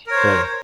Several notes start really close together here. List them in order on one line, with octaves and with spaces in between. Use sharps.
A#4 C#5 C5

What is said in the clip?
对，